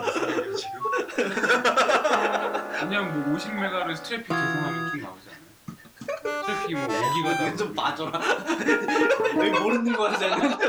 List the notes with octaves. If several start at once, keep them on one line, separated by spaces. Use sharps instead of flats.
C5
G4
G5
C#6
G#3 B3 C#4 D4 F4 A4
E3 F4 F#4 D#6 G#6
D4
G4
C#4
A3
B5
G5
A#4
G#5
A#4
A4
D#4
C#6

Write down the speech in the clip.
지금? 그냥 뭐 50메가를 트래픽 계산하면 좀 나오지 않아요? 트래픽이 뭐 5기가 이거 좀 봐줘라. 왜 모르는 거야, 쟤는?